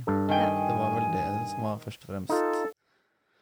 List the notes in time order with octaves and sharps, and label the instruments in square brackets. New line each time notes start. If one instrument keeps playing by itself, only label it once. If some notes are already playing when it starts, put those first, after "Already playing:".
[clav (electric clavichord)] G2 A4
[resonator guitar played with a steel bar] D#3 G5 [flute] G#5
[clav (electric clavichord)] D#4 F4 [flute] A4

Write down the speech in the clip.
Ja. Det var vel det som var først og fremst